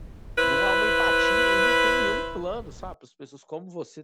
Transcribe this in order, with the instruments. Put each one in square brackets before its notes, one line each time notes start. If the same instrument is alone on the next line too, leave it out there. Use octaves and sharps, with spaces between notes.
[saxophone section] E4 B4 C5